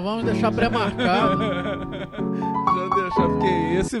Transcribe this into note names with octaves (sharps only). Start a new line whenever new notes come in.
A2 F#3 A3
E2 C#3 F#3 D6
C#3 F#3 A3
A5
B5
C#6
C#6
A5
E2 C#3 E3 G#3 B3 B5
A5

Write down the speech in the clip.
vamos deixar pré-marcado. Já deixar, porque esse